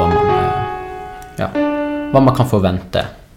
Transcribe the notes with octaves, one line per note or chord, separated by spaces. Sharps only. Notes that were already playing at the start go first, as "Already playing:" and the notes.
Already playing: G#4 G#5
G#4 G#5
F#4 F#5
D4 D5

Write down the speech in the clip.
hva man, eh, ja, hva man kan forvente